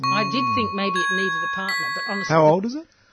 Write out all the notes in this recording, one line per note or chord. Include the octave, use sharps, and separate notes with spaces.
C#6
G#6
B6